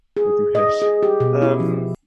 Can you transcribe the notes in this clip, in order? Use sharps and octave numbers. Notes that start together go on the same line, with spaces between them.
G#4
D#5
G#4
G4
B2
E4
F3